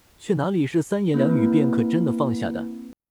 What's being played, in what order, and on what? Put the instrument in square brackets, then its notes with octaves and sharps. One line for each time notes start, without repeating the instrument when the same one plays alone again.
[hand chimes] A#3 C4 E4 B4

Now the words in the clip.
却哪里是三言两语便可真的放下的。